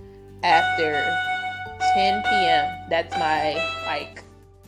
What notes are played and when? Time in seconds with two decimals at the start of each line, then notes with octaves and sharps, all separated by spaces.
0.50 F#5
0.93 F#5
1.80 F#5
2.24 F#5
3.12 G5
3.55 E5